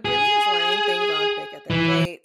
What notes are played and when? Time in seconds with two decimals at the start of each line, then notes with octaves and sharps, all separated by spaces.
0.05 G#4
1.70 E3